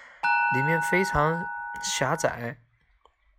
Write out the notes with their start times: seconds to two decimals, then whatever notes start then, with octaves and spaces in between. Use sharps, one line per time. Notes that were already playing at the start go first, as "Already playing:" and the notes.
0.23 G#5 A#5 F#6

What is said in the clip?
里面非常狭窄。